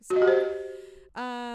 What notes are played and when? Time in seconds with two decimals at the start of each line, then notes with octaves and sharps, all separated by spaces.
0.10 F#4
0.16 D#5
0.22 G4
0.28 C5